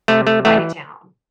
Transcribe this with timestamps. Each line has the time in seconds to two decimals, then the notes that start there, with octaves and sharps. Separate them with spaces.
0.08 C3 A3
0.27 A3
0.45 E3 A3